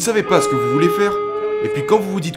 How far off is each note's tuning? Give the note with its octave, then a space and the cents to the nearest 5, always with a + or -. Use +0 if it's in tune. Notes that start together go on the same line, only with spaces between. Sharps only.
G#4 -5
G#4 +40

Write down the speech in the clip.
savez pas ce que vous voulez faire, et puis quand vous vous dites